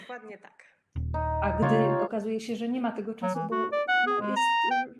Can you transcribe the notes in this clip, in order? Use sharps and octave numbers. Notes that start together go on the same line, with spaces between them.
D#1
D#4
C#3 G#3 A#3 F4 G4 C#5
F#3
E3
F#4
D5
F#5
G#4
G#3
A#5
G5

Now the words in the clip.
Dokładnie tak. A gdy okazuje się, że nie ma tego czasu, bo no jest